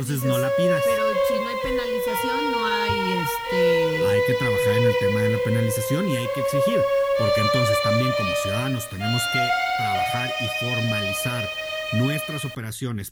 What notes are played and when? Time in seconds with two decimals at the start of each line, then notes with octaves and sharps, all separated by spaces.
0.22 C#5
1.15 C5
1.61 B4
2.07 A#4
3.46 B4
3.92 B4
5.32 C5
6.25 C#5
7.18 D5
8.10 D#5
9.02 F5
9.49 F#5
9.95 D#5
11.35 D#5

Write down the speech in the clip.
entonces no la pidas. Pero si no hay penalización, no hay este. Hay que trabajar en el tema de la penalización y hay que exigir, porque entonces también como ciudadanos tenemos que trabajar y formalizar nuestras operaciones